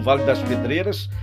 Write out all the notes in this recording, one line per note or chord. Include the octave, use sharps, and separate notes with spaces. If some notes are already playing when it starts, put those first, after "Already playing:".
Already playing: D#4
D#4 C#5
C#4 D#5
B3
C#4 D#5